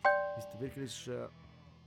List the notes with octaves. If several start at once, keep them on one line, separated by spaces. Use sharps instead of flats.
D5 G5 C6 G6